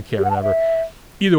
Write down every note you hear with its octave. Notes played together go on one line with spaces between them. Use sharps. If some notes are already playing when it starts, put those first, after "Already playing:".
G4
F#5
A5
F#5
E5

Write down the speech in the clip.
can't remember. Either